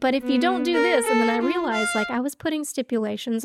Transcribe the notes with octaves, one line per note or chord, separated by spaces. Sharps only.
B3
A#4
A4
F4
F5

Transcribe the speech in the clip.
But if you don't do this, and then I realized like I was putting stipulations